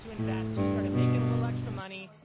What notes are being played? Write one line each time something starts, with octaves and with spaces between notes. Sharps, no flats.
A2
G2
B2